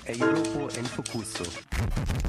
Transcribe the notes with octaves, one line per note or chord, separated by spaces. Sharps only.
A2 A4 D#5 C6 F6 G#6